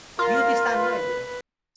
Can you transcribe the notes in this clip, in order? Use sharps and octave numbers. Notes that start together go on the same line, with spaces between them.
F4 A#4
B4